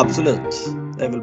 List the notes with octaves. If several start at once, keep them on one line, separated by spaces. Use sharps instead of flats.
C2
A#4
D3
A#3